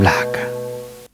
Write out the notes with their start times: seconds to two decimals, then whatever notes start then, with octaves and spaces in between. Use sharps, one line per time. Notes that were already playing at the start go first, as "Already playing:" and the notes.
Already playing: B2 A3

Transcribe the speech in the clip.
Lager.